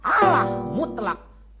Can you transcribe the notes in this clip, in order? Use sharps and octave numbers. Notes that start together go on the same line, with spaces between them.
A#2 G3 B3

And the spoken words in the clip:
Allah mutlak.